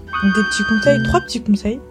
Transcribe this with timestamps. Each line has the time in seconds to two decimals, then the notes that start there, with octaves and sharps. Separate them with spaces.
0.13 C#6 D#6 F#6 G6
0.85 C3 A3